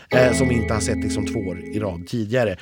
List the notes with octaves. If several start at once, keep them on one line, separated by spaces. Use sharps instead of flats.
E2 A3 C4 G#4 B6 C#7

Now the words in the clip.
Eh, som vi inte har sett liksom två år i rad tidigare.